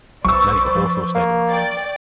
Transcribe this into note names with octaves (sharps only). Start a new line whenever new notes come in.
B1 F#3 B4 C5 D5 C#6 E6
F3
A#3
D5 G5